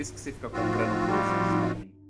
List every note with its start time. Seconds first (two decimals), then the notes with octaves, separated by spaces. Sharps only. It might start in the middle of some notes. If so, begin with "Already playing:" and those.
0.53 A2 F3 C4 D#4 F4 F#4
1.08 G3